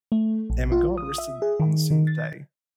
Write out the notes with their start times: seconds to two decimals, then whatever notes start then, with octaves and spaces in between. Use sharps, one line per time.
0.12 A3
0.50 A#1
0.72 F4
0.98 D#6
1.18 E5
1.42 G#4
1.60 D#3
1.91 D#3
2.07 A6